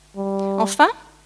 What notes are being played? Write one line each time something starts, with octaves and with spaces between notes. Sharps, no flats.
G3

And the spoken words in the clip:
Enfin,